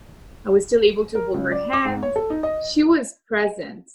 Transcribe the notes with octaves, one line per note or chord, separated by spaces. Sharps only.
A#4
C#2
D5
D6
G#2
C#5
A4
D#4
D#5